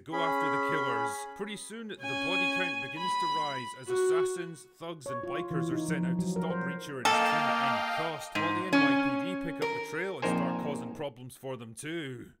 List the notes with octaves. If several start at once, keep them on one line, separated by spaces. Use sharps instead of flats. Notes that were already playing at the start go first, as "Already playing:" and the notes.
C#4 G#4 B5
C#4 G#5
B5
F#4
C#5
F4
E3
D#4
F3
F3
F#3
A#4
C5
A#3 A4 D#5 F5 G5
G#2
C#4
A#4
A#1 F2 D#4 A#4 C5 G#5